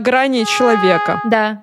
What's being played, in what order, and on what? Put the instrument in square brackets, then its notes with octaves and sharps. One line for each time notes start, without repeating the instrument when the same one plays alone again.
[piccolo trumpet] G#4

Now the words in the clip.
грани человека. Да,